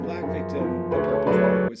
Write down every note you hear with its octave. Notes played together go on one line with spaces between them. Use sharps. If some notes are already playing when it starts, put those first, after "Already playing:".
Already playing: F#2 F3 B3 F4 G#4
F#2
F3 B3
D2 G#4 B4
A4 C#5
C#3 F#3 A3 B4 D5
C#5
B4 D5